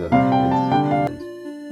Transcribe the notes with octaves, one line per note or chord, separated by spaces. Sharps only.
C3 G3 C4 F5
G5
A5
D3 G3 D4 G5
F5